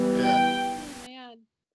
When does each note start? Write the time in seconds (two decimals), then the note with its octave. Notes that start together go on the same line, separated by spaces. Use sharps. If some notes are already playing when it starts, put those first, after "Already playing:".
Already playing: E3 G3 B3
0.23 G5